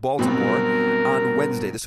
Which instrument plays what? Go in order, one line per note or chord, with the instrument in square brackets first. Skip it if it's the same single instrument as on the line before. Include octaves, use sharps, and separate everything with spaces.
[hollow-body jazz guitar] G2 F#3 B5 [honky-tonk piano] B2 C4 [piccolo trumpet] A#4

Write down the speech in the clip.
Baltimore on Wednesday. This